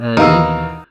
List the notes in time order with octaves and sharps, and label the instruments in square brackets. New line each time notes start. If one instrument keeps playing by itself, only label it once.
[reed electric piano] D#2 [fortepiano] B2 E3 [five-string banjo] D#4 [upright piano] A#4 F5 E6